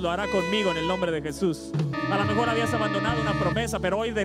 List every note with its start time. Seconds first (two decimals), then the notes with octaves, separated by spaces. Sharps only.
0.23 B4
1.93 C3 D4 D#4 A6